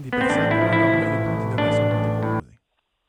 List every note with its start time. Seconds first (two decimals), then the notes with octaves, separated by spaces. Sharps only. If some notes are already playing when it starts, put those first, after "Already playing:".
0.13 B3
0.21 C4
0.30 A1 D4
0.51 E4
0.62 F3
0.73 E4
0.94 A1
1.26 A1
1.58 A1 D4
1.91 A1
2.23 A2